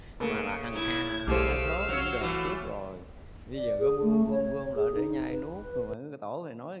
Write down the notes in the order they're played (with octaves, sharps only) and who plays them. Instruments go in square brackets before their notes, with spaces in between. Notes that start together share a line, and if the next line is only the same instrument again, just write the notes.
[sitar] C#3 [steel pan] A3 A#3
[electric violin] E4 G#6
[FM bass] B1 [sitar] C#3 [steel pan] G3 A3 C5 [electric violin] F5 E6
[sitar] F#3 C#5
[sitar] E3 A3 [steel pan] F#4
[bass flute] D5
G#4
A3
C#5
G#4
D#4
B4